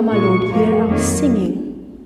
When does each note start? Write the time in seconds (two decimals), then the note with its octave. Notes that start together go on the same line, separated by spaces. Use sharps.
0.11 A#2 G#3 C#6
0.49 F#2 F3 A#3
0.88 F2 D#3 F#3 A#3